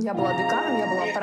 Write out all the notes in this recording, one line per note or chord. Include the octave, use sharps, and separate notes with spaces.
G#2 C3 G#3 E4 F4 A#5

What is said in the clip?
Я была деканом, я была Ректор.